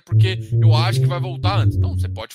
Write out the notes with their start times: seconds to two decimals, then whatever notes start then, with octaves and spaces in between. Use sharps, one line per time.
0.11 A2
0.52 A#2
0.62 A2
0.72 A#2
0.92 C3
1.43 G2
1.53 A2
1.63 G2
1.73 F#2